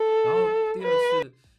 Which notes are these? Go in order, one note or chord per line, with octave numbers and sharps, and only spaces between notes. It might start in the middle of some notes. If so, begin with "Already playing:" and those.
Already playing: A4
B4